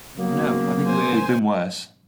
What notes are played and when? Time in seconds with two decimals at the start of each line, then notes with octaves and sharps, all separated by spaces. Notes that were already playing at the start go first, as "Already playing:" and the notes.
0.17 C#3 F#3 A#3 B3
0.86 C5 G#5